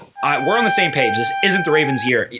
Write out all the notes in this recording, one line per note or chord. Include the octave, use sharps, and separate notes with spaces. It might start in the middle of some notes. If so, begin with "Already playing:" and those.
G5
G5
G#5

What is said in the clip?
I, we're on the same page. This isn't the Ravens' year.